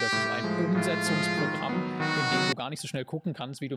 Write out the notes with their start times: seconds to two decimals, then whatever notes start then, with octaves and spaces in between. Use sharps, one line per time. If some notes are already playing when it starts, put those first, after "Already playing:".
Already playing: G4
0.12 A2
0.44 F3 G#3
0.75 A2 F4
1.06 F3 G#3
1.37 D#3
1.69 F#3 B3
2.00 D#3 F#4
2.31 F#3 B3